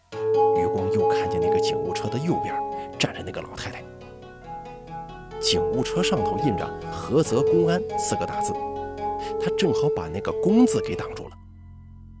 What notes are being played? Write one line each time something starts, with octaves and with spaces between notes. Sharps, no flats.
A2
C#4
F#3
A2
C#4
A2
G#3
E4
C#4
E4
G#3
C#4
F#3
B2
F#4
F#4
B2
F#3
B3
F#4
E3
B3
E3
F#4
A4
E3
A4
D4
G#3
E3
F#4
E3
B3
A2
B3
B3
G#3
G#3
G#3
C#4
F#4
G#3
A4
A4
A4
A4
F#3
A3
E4
D5
B3